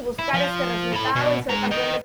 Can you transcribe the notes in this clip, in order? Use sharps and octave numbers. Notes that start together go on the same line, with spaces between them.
E4
F3
A2 B5
B2
G#3 A#5
D#5 G5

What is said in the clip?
buscar este resultado y ser campeón del